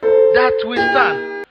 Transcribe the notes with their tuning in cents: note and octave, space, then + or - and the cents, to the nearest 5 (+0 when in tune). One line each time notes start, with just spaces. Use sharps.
A4 +10 C5 +0 A#5 +0
A#3 +30 D#4 +30 G4 +45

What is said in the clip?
that we stand.